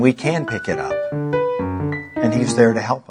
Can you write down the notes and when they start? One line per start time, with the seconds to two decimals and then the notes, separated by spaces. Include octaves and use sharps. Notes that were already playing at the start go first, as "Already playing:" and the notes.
0.24 E4
0.48 F#6
0.72 G4
0.90 D5
1.12 D3
1.33 B4
1.59 F#2
1.80 D3
1.92 B6
2.16 D#4
2.35 C#3
2.48 A#2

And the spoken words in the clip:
we can pick it up. And He's there to help